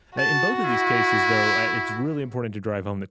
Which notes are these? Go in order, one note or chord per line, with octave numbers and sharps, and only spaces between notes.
F#4 A5
E4